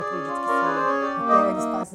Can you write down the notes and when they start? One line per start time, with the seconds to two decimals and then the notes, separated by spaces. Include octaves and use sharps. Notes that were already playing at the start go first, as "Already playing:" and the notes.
Already playing: G#4 D5
0.10 C#4
0.28 F4
0.47 C#4 A#4
0.62 G#4 B4
0.75 C5
0.83 C#4 C#5
1.01 G4 D5
1.19 A#3
1.28 D#5
1.38 D#4 E5
1.55 A#3 E5